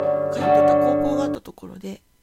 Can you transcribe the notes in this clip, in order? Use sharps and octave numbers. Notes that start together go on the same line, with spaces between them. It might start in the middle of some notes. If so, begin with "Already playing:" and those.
Already playing: G2 D3 F#3 A3 C#4
G2 D3 F#3 A3 C#4